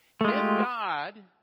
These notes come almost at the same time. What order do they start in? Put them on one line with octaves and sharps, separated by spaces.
A3 G#3 F4 G4